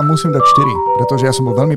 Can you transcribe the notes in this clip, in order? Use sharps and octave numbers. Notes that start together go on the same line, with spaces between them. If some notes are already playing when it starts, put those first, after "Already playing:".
Already playing: E6
G4
B4
D5 D6
G4 C#6
B5
G4 A#5
B4 A#5
D5
G4
G4
B4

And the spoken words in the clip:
musím dať 4, pretože ja som bol veľmi